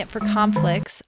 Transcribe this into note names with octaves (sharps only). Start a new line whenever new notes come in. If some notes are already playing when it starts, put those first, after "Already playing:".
G#3
G#3
D#3